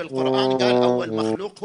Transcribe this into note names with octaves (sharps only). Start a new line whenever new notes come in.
C3
B2
A2